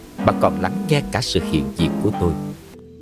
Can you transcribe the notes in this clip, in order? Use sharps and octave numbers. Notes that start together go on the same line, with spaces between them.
G3 A#3 B3 C#4
G#3 A#3
E3 F3 G#3 C#4 D#4
G2 D3 G5